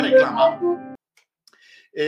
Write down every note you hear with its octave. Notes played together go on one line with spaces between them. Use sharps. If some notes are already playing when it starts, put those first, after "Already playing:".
Already playing: C4 D4
C5
E5 A#5
F4